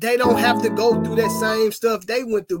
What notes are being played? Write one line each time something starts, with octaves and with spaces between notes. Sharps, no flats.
A2 G#3 C#4 E4 A5
G#5
A5
F#2 E3 A3
B5
D6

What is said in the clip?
They don't have to go through that same stuff they went through.